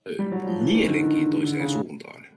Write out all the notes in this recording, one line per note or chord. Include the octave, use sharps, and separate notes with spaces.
G3
F#3
F3
E3
D#3
D3
D#3
D#3
D3
C#3